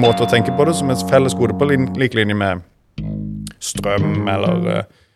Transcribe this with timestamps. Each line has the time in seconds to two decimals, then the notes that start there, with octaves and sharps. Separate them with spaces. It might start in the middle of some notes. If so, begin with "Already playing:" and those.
0.05 F#2 F5
2.98 G#1
3.75 G1
3.98 G2 D#3
4.15 G#2
4.46 F3